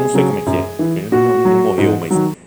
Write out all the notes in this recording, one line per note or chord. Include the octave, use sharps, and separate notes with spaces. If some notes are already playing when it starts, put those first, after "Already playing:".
Already playing: G#4
C#3 F#3
F#2
E3
A#2 F#4
F#3
G#2
D#3 F#3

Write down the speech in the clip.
não sei como é que é, porque a gente não, morreu, mas